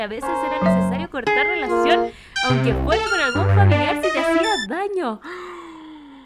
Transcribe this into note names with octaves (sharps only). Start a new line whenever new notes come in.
C#4 A#4 C5
F#1 F#3 E5
G#4
A#3 F4
G5
C3
C2
A4
F6
G2
G2
D4
D#5
E4
A6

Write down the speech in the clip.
a veces era necesario cortar relación, aunque fuera con algún familiar si te hacía daño.